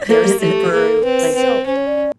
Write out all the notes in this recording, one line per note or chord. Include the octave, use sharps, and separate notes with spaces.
A#3 A4
G4
A3 G4
A#3 G#4
A4
C4 B4
C4
C#4 C5
C#5
D5